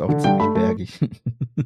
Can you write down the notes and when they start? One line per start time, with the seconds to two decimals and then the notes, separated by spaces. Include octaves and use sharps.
0.09 D3
0.24 G2 G5
0.40 A3 B5
0.55 A3